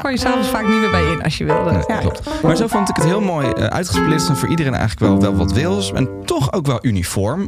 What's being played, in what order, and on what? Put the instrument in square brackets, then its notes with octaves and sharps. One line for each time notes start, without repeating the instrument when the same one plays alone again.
[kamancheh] B3 C4
A4 D6
[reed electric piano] A4 B4 C5 D5 D#5 A5
D4 D#4
D#3 E3 B3 C4 E4
F5 F#5 A5 A#5 C6 C#6
F3 A4 B4 C5
E4 C#5
[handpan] F3 [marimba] C4 [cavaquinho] G#4 A4 [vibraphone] A5 E6
[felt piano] G2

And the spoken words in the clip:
kon je s'avonds vaak niet meer bij in als je wilde. Nee, Ja. klopt. Maar zo vond ik het heel mooi eh, uitgesplitst en voor iedereen eigenlijk wel, wel wat wils. En toch ook wel uniform.